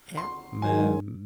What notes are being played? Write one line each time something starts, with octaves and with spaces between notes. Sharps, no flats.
C6
G#2 D#3 F#3 G#5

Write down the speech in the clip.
Ja. Med,